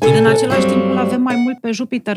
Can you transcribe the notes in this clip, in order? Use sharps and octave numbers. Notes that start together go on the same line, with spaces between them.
A#2 A4 G#5
G2 F#3 G3 C4
F#5